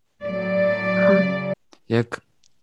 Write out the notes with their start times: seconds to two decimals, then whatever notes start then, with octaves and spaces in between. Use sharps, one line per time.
0.23 A2 F#3 D5
1.12 C#3 F#3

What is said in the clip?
Ха. Яг